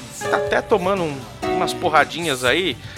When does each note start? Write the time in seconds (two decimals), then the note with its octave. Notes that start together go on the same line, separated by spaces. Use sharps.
0.21 G#4 D5
1.42 D#4 F#4 E5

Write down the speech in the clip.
tá até tomando um, umas porradinhas aí